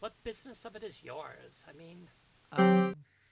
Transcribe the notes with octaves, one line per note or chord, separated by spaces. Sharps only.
F#3 C4 G4